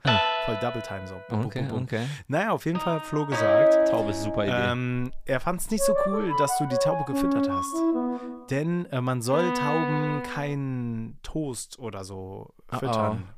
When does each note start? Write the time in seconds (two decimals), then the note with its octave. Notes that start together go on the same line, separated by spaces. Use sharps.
0.07 B4 E5 A5
2.75 D#4
3.32 C#4 D#4 E4 D#5
5.78 C#5
5.94 D5
6.12 A4
6.29 B5
6.48 F#5
6.70 C#5
6.89 G#5
7.11 C#4
7.49 C#6
7.72 E4
7.94 B3
9.31 B3